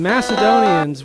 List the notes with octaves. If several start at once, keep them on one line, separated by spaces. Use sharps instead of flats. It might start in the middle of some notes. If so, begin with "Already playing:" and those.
B3
B3
C4
D4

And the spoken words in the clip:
Macedonians,